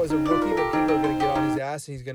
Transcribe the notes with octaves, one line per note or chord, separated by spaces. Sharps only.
C4 D#4
D5
F4
A#4
A4
G4
C4 D#4
C4
C5
G4
C4 D#4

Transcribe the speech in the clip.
As a rookie, that people are going to get on his ass and he's going